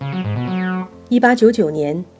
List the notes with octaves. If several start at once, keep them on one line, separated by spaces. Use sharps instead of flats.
C#3
F#3
G#2
B2
F#3